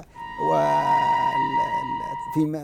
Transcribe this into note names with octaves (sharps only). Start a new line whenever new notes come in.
A#5 B5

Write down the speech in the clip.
و في